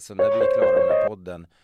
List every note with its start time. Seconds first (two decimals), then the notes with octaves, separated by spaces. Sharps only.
0.19 C#5
0.41 C5
0.62 C5
0.77 C#5
0.90 D#5